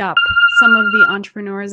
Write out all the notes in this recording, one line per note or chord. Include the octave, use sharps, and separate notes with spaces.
F6